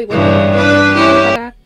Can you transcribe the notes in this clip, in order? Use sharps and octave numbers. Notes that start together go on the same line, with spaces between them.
G2 C#3 E3
D4 B4
C#4 E4 G4